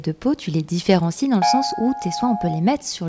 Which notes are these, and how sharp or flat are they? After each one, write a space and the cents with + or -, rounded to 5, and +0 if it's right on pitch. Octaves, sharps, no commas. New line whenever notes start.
F5 +30 G#5 +0